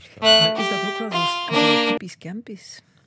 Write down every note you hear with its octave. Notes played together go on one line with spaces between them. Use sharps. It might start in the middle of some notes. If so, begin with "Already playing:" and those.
A3 F#6
G4
F4
A#3 D4